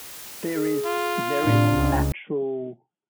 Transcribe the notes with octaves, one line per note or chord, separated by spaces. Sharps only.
G#4
F4
A2 C3 D4
C#2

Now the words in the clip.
There is there is a natural